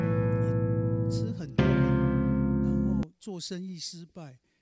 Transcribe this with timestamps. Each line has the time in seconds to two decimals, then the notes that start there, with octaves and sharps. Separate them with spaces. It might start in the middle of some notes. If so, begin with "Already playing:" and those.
Already playing: B1 A2 E3
1.58 C#2 C3 F3